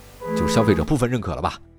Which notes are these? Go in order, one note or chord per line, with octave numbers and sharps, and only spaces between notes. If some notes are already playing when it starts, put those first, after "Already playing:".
E3 A3 G#4 B4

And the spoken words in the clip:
就是消费者部分认可了吧，